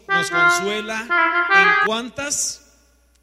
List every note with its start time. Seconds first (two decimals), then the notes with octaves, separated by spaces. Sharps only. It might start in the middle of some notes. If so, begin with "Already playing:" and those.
0.10 G4
0.33 F4
1.10 F4
1.18 E4
1.34 F4
1.50 G4
1.64 G#4